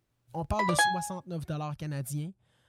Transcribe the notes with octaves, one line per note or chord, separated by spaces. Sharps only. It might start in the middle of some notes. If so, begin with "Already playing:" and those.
B5
D5
G#5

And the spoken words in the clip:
on parle de 69 dollars canadiens.